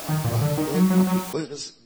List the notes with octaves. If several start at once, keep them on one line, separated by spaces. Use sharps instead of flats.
D#3
A#2
D3
D#3
F#3
F#3
F#3